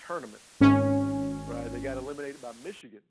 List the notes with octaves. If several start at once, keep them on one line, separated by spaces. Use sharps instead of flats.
G#1 C#4